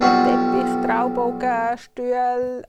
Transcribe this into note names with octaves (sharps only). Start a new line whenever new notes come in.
B1 G3 C4 F4 F#4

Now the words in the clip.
mit Teppich, Traubogen, Stühlen